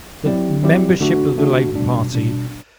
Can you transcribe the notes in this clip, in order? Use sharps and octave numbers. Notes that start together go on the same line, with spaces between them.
F#3 C4 E4 G4 D5
F#3 C4 E4 G4 D5
D3 A3 D4 F#4
D3 A3 D4 F#4
B2 G3 D4
B2 G3 D4